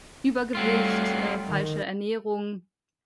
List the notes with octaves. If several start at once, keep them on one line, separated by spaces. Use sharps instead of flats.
F#3 G3 A3 C4 F4
D#3